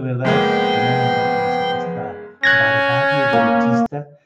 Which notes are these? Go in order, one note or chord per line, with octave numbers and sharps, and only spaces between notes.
F#1 F3 G#3 A#3 B3 G5 C6
C#4 F#6 G#6 A#6
A#3